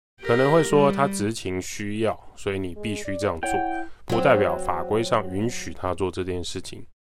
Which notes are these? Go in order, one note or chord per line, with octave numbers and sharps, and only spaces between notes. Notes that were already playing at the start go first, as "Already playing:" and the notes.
G4 A#4
G3
G#3
D5
E4 C#5 F#5 G5
F#3 C4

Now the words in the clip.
可能会说他执勤需要，所以你必须这样做，不代表法规上允许他做这件事情。